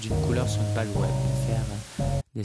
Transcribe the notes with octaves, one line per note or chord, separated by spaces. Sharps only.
C#2 F#2 D#3
G#2
A1 C3 F#3 G3
F#1 C#3 F#3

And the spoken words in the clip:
d'une couleur sur une page web, pour faire des